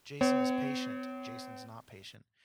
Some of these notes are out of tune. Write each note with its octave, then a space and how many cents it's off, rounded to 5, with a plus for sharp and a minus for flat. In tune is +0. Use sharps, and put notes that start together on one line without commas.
C4 -45 C#5 +0